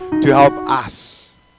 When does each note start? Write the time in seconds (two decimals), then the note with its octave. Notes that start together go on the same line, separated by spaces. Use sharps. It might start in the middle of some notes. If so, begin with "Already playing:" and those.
Already playing: F#4
0.12 D#4
0.39 F#4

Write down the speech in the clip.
to help us.